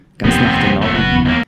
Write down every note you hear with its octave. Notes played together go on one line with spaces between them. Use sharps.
F1 D#2 C3 D#3 B3 C4
C2 A3
F#1 F#4 B4
E2
D#2 A#3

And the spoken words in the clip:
ganz nach der Norm,